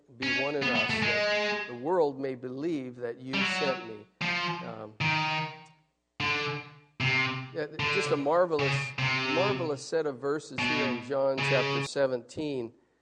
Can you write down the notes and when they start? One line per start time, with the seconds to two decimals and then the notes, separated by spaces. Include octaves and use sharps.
0.23 C#4
0.63 B3
0.76 B3
0.90 A3
1.02 G#3
3.34 G3
3.41 F#3
4.22 F3
5.01 D#3
6.20 D3
7.00 C3
7.80 D3
8.59 C#3
8.99 C3
10.59 B2
11.39 C#3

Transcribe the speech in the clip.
be one in us, that the world may believe that you sent me. Um, just a marvelous, marvelous set of verses here in John chapter 17,